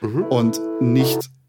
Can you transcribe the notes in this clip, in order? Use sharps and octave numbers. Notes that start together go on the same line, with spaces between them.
A3 E4 B4
A3 D#4 F#4 A4